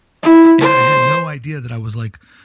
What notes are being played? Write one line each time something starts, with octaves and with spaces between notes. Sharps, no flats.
E4
C5